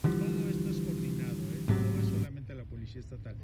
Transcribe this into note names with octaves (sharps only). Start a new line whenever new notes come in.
D3 E3 F3 G3
A1 G#2 C3 F#3